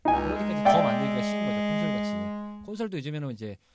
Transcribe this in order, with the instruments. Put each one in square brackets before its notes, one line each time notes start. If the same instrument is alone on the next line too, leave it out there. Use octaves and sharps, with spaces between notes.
[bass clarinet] C#2 [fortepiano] D#4 G#5
[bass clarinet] G#3
[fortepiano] D5 E5 G5